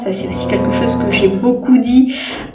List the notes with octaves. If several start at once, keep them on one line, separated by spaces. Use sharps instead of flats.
F2 B2